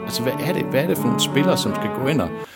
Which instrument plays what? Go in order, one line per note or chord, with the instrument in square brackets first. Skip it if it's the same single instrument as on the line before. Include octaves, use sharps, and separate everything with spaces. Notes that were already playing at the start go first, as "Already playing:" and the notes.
Already playing: [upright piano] F#2 C#3 F#3 [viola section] A3
[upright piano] D3
F#3
[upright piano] D3 [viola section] G#3
[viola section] F#3 [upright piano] C#4
[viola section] G#3 [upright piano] B3
[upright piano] E3 [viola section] A3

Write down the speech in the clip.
Altså, hvad er det, hvad er det for nogle spillere, som skal gå ind og